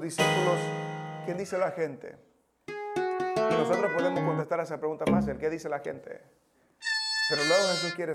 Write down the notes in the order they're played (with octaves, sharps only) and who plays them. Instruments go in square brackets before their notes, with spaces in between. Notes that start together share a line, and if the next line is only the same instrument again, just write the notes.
[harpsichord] D#3 F3 G#3 G#4 B4
[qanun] G#4
F#4
F#4
A3
A#3
B4
C#4
D#3
[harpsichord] C#2
[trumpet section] A5
F4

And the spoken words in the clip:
discípulos, ¿quién dice la gente? Y nosotros podemos contestar a esa pregunta fácil, ¿qué dice la gente? Pero luego Jesús quiere